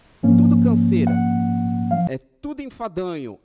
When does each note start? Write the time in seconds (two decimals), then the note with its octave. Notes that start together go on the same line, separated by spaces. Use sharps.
0.23 G#2 F3 A#3 C#4
1.07 F#5
1.91 F3 F5